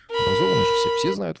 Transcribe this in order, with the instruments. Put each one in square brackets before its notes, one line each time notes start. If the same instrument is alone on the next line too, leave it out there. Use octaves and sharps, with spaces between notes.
[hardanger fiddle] A#4 B5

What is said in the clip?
образованные же все, все знают